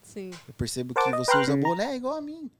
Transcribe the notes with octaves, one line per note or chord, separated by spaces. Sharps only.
A#4 C5 F#5 A5 D6
D#5
B4 G5 A#5 C6 F6 F#6
C#3
A#5